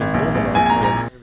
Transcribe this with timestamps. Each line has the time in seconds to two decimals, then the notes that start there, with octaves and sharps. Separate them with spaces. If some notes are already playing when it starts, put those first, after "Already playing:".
Already playing: G#1
0.14 A#1
0.35 A#1
0.55 A#1 G#5
0.66 G#5
0.70 A#5
0.76 A#2
0.84 A#5